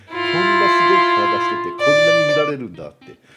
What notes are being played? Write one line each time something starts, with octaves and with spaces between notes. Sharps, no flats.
E4 F4
D5